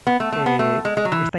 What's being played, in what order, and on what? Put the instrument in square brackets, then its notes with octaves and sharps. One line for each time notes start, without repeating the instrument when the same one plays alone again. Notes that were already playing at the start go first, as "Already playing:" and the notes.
[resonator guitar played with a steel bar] B3
A3
A3
B3
A3
G#3
G#3
F#3
E3